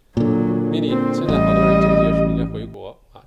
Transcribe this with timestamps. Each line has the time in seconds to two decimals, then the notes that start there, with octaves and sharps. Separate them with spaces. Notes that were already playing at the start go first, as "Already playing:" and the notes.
0.17 A#2 D3 F#3
0.90 C4
1.29 A1 G3 D#5